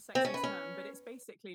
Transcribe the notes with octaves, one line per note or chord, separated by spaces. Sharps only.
C4
C#4
B4
C#4